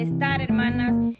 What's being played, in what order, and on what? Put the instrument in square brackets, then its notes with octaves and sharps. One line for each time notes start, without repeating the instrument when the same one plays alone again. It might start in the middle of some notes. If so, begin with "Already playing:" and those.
Already playing: [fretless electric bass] E3
C3
G1
G1 A3
A#3
G1
B3
G1 A#3